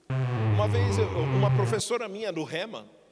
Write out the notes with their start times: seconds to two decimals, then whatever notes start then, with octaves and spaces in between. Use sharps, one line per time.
0.10 C3
0.23 B2
0.37 A2
0.50 G#2
0.63 G#2
0.76 G2
0.90 G2
1.03 F#2
1.16 B2
1.23 C#3
1.30 C3
1.49 C3
1.55 B2
1.63 A#2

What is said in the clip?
Uma vez, uma professora minha no Rema,